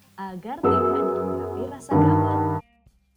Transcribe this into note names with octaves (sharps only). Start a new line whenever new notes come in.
F#2 B3 G#4 E6
G2 D3 D#3